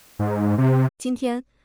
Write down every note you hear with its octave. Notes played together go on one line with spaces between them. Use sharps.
G#2
C3